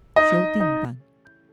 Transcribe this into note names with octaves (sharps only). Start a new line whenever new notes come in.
D#4 D#5
D#4